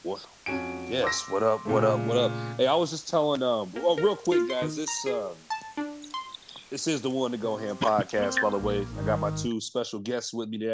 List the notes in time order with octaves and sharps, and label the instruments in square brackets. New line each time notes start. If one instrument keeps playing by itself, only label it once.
[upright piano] F2 C#4 F#4 G#5 D7
C6 D6 E6 A#6
A#2 C#3 A3
[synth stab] A#3
A#4
F4
C6
D#3
A#5
G#4
A5
D4
C6
[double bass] C3
A#3 C4
A#1 A#3
G#1 D#3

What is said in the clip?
What? Yes. What up? What up? What up? Hey, I was just telling. Um, oh, real quick, guys. This um, this is the one to go ham podcast. By the way, I got my two special guests with me today.